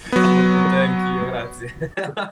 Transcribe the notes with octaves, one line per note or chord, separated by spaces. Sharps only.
F#3 B3